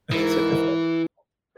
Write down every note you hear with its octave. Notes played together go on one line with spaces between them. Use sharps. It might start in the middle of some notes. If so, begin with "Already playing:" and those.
G#2 E3 A#4